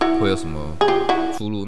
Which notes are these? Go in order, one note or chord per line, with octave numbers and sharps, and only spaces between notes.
E4 F#4
G#4
F4 G4
E4 F#4